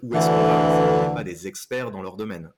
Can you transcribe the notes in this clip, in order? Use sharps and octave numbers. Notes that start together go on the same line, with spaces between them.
D2 D3 E3